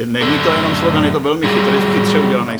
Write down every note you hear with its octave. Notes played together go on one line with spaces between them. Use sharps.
F#2 D3 A3 D4 A4
F#3 G3 F4 G#4